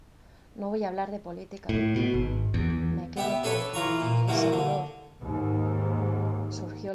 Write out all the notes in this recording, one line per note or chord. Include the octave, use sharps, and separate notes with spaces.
A2
B2
G#1
E2
E2
B3 G4 E5
D4 A4 B4 C#5
E3 F4 A#5 C#6
A#2
G2 A#2 E3 F#4
D3
D#2 G#2